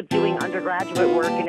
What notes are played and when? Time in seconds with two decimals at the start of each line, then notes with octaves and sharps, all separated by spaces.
0.11 E3 C4 F4 E5 G5 A5
0.41 D4
0.80 E4
0.95 B3 F4 F#4
1.23 D#2 G3 G4 A5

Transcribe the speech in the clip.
up doing undergraduate work in